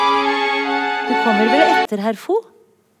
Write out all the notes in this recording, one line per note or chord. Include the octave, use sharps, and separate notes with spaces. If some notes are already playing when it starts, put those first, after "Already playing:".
Already playing: C#4 G#4 B5 D6
A5 C#6
F#5 A5
A3 C#4 F#4 A4 F#5 A5
F#5 A5